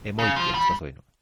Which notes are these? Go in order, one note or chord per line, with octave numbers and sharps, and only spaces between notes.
C#3
F3
G3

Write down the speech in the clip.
エモいっていうんですか？そういうの。